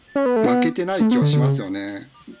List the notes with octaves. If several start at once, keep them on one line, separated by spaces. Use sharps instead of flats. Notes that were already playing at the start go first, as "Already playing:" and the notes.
C#4
B3
A3
B3
A3
B3
D3
D3
C#3